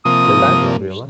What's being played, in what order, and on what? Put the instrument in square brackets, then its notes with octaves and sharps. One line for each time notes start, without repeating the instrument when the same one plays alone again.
[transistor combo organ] C3 F3 A#3 [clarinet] D#6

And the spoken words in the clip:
ya ben arıyorlar?